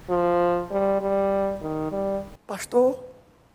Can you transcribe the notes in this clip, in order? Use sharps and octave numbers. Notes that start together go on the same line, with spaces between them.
F3
G3
G3
D#3
G3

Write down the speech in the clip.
Pastor,